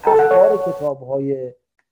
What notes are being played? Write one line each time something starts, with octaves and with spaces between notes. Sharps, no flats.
A4
F#5
C#5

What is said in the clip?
اخبار کتاب های